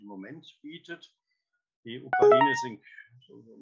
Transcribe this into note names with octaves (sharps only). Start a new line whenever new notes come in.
F#5
G#4
E5
A#5